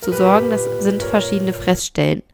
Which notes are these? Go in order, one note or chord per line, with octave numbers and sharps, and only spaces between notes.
A#4
A#2 G4 B4
A#2
A#2
A#2
A#2 A#4 C#5
A#2
A#2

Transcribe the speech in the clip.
zu sorgen, das sind verschiedene Fressstellen.